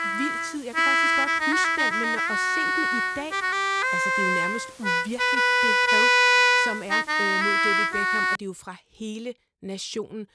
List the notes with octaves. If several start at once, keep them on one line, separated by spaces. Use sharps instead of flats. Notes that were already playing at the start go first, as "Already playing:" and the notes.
Already playing: E4
E4
E4
D#4
F#4
E4
D#4
E4
D#4
E4
F#4
G4
F#4
G4
C5
B4
B4
B4
B4
D#4
D#4
E4
F#4